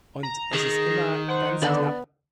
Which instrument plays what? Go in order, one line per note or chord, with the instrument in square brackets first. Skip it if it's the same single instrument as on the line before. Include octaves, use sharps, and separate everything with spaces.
[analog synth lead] A#5
[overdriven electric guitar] D#3 [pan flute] G#4
[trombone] C5 [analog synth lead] F#5
[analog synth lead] D3 [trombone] B3 [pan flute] D5